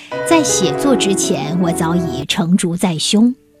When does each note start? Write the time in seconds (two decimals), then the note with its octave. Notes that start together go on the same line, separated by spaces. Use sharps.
0.12 C#3 B4 D#5
0.30 C#2
0.49 C#2 G#4
0.62 F#4
0.67 C#3
0.75 E4
0.87 E3 F#4
1.05 F#2
1.23 F#2 E4
1.41 G#3
1.54 E4
1.61 E2 F#4
1.79 E2
1.94 E4
1.98 B2 F#4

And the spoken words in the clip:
在写作之前，我早已成竹在胸。